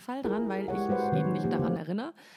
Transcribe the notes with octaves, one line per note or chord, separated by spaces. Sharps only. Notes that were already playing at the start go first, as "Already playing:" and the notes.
E4 F4 G#4 A#4
G#3 G4 C#5 F#5
F#4 B4 C5 F#5
D#3 F3 B3 C#4 C#5
F3 A#3 G4
D3 A3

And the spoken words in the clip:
Fall dran, weil ich mich eben nicht daran erinnere.